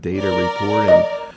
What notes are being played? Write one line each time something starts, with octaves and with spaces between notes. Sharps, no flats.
A#4 D5
D#5